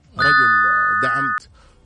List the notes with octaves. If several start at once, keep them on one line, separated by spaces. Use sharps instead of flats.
D#6 F#6 A6